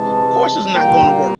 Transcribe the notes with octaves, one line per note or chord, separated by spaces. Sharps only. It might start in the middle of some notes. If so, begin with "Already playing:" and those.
Already playing: C3 E3 G#3 A5
A#2 G3 A#3 G5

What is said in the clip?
of course, is not going to work.